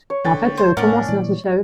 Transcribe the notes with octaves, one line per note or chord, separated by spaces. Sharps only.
C#5
D3 G5 A6
C5
A2 C#4 D4 A#4 F#5
A#2 E3 D5